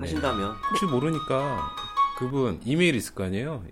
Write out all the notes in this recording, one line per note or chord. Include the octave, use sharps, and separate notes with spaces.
F#6
F#4 D#6
C#4 C#6
C#6
D#6
F#4
D#6
C#4 B5
D#6
G#4 D#6
C#6
C#4